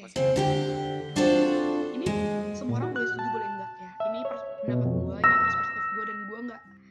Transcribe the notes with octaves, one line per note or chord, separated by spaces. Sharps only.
C#3 C4
D3 G4 G5
C4 D4 F4 F#4 A4 C5
G#3
A#2
F#4
F#6
A5
E5
C#5
B2
F2
E6 A#6